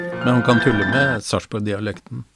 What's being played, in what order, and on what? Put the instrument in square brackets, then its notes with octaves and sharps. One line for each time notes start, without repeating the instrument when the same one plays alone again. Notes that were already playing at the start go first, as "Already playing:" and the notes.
Already playing: [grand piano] F3 A6
A#2
F6
A#2
E3 G6
A6
G3 G6
A6
F2 G6